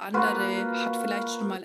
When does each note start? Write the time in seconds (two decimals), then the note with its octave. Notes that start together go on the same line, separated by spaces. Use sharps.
0.14 A#3 F4 F#4 B4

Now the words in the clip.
andere hat vielleicht schon mal